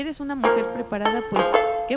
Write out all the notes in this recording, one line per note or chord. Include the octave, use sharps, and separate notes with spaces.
F3 A#3
A4
F3 G#3
A4 F5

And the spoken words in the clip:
eres una mujer preparada, pues qué